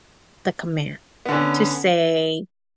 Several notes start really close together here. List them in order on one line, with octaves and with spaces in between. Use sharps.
B3 D3 C#4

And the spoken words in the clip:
the command, to say,